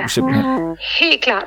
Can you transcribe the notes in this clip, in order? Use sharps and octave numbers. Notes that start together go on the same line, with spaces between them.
C4
C#4
C4
E3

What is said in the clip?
Ja. simpelthen. helt klart.